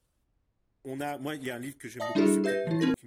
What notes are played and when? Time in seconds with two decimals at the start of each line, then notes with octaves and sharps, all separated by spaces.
2.00 D5 E5 A5 D#6 A#6
2.15 G3 D4 E4 F#4 G#4 A4
2.44 G4 B4 E5 G6 A#6
2.67 E3 E4
2.80 C4 D#4 A#4 A#6